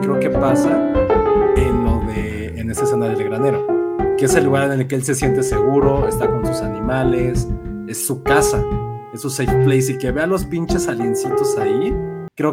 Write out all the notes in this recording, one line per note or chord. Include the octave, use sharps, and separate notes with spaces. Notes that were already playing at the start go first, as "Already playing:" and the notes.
Already playing: G3
C4
A2 C#4
D4
E4
F#2 C5
A4
F2
G#4
E2
G4
E2
F2
E2
F2
E2
G#4
G4
G#4
F4
F2 G4
G2 F#4
G#2 G4
A2 G#4
A#2 A4
A#2
A4
A#2
A4
B2
B2 E4
A#2
A#2
A2 F4
B2
A#2
A2
G#2
A2 G#4
A2
A#2
A#2
C3 G4
D#3
D3
D#3 F4
G4
G4
G#4
G4
E3